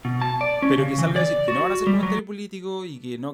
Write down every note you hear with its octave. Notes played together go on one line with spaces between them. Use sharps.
B2
A5
D5
C#4
C#3
E3
D5
F#4
G3
F#3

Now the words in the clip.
pero que salga a decir que no van a hacer comentario político y que no,